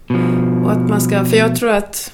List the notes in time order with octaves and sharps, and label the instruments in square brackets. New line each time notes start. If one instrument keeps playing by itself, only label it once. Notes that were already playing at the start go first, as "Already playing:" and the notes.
[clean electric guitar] B2 F3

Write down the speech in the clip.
och att man ska, för jag tror att